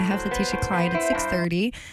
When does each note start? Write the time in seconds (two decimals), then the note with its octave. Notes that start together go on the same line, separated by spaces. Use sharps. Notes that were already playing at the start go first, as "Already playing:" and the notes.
Already playing: A2
0.10 F#3 C5
0.31 B3
0.52 A2
0.73 B3
0.94 E4
1.15 G2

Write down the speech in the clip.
I have to teach a client at 6:30.